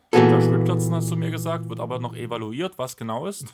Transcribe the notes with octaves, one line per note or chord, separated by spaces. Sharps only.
A#2 E3 B3 F#4 G#4 A4